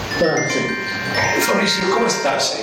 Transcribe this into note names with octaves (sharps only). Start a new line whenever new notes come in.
A6
A#6
C7
C6 D7
G6
G6
G6
A#6
A#5 C7
F6
F6
A#5
G6 D7
G6